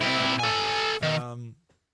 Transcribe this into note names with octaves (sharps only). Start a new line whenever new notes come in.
C3 E4
A4 G#5
D#3